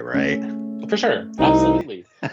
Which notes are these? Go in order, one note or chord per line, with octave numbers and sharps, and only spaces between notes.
A3 C#4
C2 D#4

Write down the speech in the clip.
right? For sure. Absolutely.